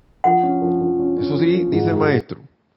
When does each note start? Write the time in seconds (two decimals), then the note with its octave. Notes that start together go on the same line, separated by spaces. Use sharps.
0.24 F3 F#5
0.43 C#4
0.62 F3
0.81 F3
0.99 C#4
1.18 C#4
1.35 F3
1.54 F3
1.72 G#2
1.92 G#2